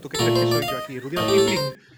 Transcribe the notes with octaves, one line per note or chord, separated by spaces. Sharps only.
A4
A#2 A3 A#4
C5
D5
F5
D#5
A2 A3 D#5
G4
A4
A#4
C5